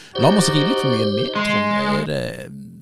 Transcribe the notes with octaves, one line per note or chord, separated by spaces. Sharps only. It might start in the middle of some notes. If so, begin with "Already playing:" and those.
D#4 F#4 G4 C5 D5
G#3 C6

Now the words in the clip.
La oss rive litt for mye med Trond? Det,